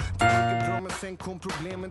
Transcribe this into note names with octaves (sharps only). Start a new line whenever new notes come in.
A#2 F5